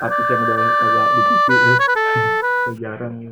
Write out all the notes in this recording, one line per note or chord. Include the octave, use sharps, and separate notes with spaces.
D5
D5
B4
C#5
B4
A4
B4